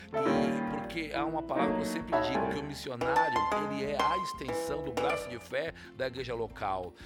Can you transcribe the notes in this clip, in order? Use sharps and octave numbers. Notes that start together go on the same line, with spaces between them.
D3 A4 E5 E6
A#2 D#3 G3 C#4 F4
E3
F#3 A3 A#3 D#4
D#4 F#4 C#5 E5 A5 B5
C2 A3 G#5
E3
A5
C6
G#3
C6
E3
E3
D5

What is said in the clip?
E porque há uma palavra que eu sempre digo que o missionário, ele é a extensão do braço de fé da igreja local.